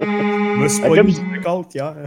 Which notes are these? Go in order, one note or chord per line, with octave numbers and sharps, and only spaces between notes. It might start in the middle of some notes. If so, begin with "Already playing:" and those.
Already playing: G#3
F#3